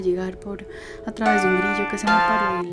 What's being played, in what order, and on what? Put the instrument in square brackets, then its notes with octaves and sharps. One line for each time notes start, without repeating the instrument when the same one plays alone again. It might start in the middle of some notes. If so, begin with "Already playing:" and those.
[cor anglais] D4 [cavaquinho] F#5
[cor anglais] F3 [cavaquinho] F5 A5